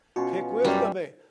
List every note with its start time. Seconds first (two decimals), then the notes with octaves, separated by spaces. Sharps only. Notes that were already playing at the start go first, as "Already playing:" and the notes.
0.16 B2 C#4 F4 F#4
0.65 F#2 G3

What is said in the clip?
Reconheço também